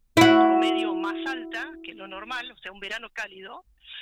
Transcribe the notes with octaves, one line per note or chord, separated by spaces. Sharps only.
E4 F#4